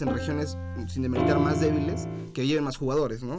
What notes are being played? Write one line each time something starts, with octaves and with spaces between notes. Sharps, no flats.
F2 C4
A1 D4 E4 F4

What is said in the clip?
en regiones, sin demeritar, más débiles, que lleven más jugadores, ¿no?